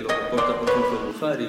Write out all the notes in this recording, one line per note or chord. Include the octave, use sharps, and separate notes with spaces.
B2 C#5 D#5
B2 C5 D5
B2 B4 C#5